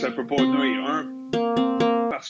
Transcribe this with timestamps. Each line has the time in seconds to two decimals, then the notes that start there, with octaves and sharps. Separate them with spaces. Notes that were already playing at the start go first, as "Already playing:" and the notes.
Already playing: A#3
0.38 C4
1.33 A#3
1.57 C4
1.80 A#3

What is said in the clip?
ça ne peut pas nuire. Un, parce